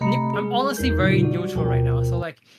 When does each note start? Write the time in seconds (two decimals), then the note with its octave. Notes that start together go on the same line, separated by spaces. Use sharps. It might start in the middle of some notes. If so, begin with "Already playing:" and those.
0.01 C3 A3 D#5 A#5 B5 C#7
0.34 G3 G#3 G#4
0.77 E2 D#4 A#4 G6
0.99 A#2 C#3 F#3 D#4 F4
1.21 G3 F#4 D5
1.55 D2 B2 F3 A#4 G5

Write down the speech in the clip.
new I'm honestly very neutral right now. So like,